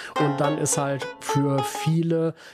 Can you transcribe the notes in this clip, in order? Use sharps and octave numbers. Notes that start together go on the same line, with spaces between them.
C#3 F#3 A3 C4 C5
C#5
B4
B4
A4
G#4
G#4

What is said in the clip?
und dann ist halt für viele